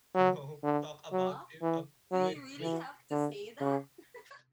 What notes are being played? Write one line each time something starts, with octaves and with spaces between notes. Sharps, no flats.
F#3
D3
F#3
E3
F#3
E3
D3
C#3